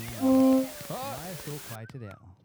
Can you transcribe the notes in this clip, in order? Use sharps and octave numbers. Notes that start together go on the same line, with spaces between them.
C4